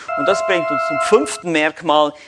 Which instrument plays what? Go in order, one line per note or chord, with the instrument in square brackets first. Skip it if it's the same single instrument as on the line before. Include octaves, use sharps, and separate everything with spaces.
[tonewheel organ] E5 F5 C6 E6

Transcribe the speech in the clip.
Und das bringt uns zum fünften Merkmal.